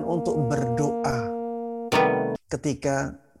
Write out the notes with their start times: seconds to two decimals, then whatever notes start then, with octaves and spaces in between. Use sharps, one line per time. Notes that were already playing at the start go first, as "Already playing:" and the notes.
Already playing: A#3
1.92 C3 D#3 G3 A3 B3